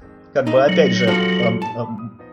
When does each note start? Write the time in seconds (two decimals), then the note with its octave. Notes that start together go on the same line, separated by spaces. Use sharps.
0.47 A3 D#4
0.69 F#3
1.07 F4 F#4 A4
1.62 A5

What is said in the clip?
Как бы, опять же,